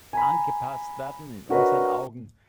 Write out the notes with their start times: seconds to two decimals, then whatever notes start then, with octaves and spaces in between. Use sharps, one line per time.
0.13 G#5 A#5 B5
1.49 D4 F#4 A#4 B4 C#5 D#5